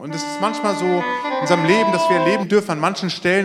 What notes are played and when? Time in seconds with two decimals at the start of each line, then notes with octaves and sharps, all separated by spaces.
0.09 D4
1.00 B3
1.24 D4
1.30 C4
1.41 C4
1.45 D4
1.68 E4
1.91 E4
2.13 C4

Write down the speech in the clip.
Und es ist manchmal so in unserem Leben, dass wir erleben dürfen an manchen Stellen,